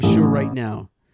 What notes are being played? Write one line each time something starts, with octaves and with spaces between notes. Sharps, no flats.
A1